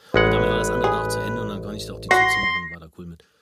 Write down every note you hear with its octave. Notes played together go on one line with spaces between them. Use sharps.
A1 G#3 B4 F#5
G#4
F#4 C6 A#6 C7